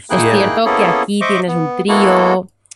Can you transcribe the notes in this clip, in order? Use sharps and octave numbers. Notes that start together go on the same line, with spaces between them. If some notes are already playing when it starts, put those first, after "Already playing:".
A#3 D#4 E4 G#4 G5 F#6
A#3 B3 C#4 E4 G#4 A4
C5 D#5 E5 C#6 D6
B3
G#3 A#3 B3 E4 F#4 A4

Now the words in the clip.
es Sí, el- cierto que aquí tienes un trío